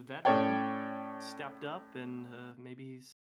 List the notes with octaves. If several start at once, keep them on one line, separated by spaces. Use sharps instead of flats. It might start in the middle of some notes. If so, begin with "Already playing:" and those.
A2 C#4 A4 C#5 D5 G5